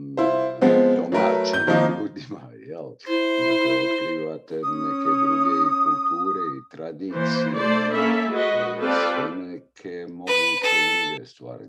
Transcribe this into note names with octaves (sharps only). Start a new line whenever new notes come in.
E4 F4 C5
F3 G#3 B3 C4
F#3 A3 A#4 B4
G6 G7
D#3 F3 A#3 D#4
E4 C5
C#4 D#6
E3 A#3 C5
A3 C5 D5
A#3 C#4 A4 E5 B5
G#3 F#4 B4 D#5
C4 F4 G4 A4 B4 D5
B4
A4